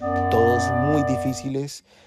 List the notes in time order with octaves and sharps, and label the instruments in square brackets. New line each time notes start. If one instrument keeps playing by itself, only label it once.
[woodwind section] F#2 B3 D5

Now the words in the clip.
todos muy difíciles